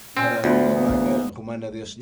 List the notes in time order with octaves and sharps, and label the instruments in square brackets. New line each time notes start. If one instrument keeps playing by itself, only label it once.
[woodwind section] A#2 C#4 [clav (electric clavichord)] C4
[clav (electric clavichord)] D2 [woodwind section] B3 F4
[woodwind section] E3 A#3 B3